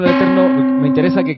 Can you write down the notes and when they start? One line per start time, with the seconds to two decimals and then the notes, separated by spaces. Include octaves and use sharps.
0.06 C4 C#5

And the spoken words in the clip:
del Eterno, me interesa que